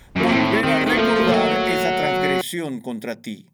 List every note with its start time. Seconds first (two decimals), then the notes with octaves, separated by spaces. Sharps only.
0.16 F#2 A#3
0.28 A2 C4
0.63 D#3 C4
0.86 D#3
0.92 A#3
0.97 F3 A3
1.20 A#3
1.27 A3
1.31 F#3